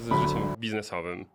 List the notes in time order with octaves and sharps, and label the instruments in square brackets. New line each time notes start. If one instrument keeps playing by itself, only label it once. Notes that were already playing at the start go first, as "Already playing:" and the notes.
[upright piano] D2 D3 F#3 B5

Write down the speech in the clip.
z życiem biznesowym.